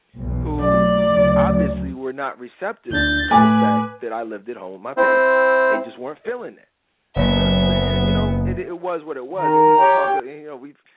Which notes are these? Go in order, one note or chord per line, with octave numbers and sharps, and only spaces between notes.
B1 E2 B2
F#3 A3 D5
D2 C#3 F#3
D2 D4 G6 A6
A2 A3 B4 G#5 D6
C4 E4 C5
F#1 F#3 B3 E5
D#3 A#5
G4 C#5 G5